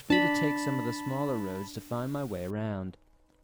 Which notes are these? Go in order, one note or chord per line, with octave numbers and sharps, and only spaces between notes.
D4 A5 B5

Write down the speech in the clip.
free to take some of the smaller roads to find my way around.